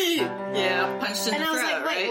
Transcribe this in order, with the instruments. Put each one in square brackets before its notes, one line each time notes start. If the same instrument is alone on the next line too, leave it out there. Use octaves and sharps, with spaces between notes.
[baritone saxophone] B2 [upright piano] G3
[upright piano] G3
[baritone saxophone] C3
[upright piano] F4
G3
G3
G3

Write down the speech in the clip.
yeah, punched in And the I was throat, like, wait, right?